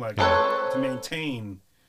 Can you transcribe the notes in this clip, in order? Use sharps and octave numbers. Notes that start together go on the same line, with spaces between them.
C4 A4 B4 C#5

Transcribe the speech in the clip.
Like Yeah. to maintain,